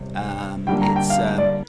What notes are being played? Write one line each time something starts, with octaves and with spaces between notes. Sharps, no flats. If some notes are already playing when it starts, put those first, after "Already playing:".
Already playing: C3 G3
D3 G3 A#3 G5
A#5
G5
F5
D5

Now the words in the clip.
Um, it's um,